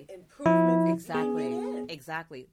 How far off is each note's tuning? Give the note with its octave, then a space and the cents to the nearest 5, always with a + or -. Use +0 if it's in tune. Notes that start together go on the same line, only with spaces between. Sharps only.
F3 +0 E4 -20
B3 +0 G#4 +0